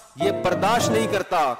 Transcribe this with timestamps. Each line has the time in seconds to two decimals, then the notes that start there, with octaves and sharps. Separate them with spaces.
0.20 G#2 F3 A#3 D#4 E5
0.50 G#1 F#2 D#3 D#5
0.79 A#1 G#2 E3 G#3 D5
0.89 C#5
0.99 C5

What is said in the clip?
یہ برداشت نہیں کرتا